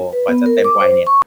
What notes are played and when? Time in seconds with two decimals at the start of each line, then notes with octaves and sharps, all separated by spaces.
0.13 B4
0.28 B3
0.46 A#4
0.64 D6
0.80 C5
1.07 C#6